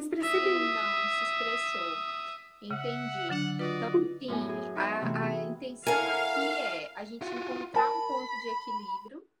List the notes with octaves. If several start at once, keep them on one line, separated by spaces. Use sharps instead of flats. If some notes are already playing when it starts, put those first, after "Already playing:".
E5 D#6
C#3 E5 F#5
D3 F#3 D4 F#5
F4 F#4 B4 D5 D#5
F#2 A2 B3 G#5
G#4
D#4 F#4 B4 E5
C3 E3 A3
B3 G#4
E4 A4 A#4 C#5 F5 F#5 G#5
F4 F#4
A#4 A5 B5